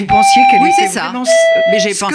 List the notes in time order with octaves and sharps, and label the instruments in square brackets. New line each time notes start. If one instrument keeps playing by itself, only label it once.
[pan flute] G5
E5